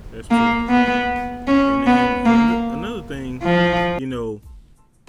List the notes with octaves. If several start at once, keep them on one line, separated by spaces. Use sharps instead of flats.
A#3
B3
C#4
B3
A#3
F3